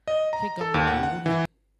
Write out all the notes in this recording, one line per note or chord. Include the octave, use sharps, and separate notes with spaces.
D#5
A#5
A4
D#2
F#5
F#5
E3